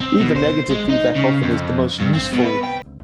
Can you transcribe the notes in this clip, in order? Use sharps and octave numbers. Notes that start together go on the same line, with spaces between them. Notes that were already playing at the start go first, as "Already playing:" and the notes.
C4
B2
C5
G#3
D#4
C#3
F2
G2
C4
B2
B4
G5